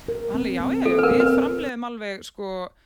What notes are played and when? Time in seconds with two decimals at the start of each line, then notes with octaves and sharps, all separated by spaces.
0.08 A#4
0.34 C4
0.60 C4
0.86 F4 A4
0.98 B4
1.03 A#4
1.11 C4
1.20 B4
1.37 C4